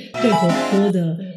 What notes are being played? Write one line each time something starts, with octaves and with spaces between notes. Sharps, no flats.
A#2 E5
G#5 B5
G#3 C4 D4 F4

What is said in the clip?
对活泼的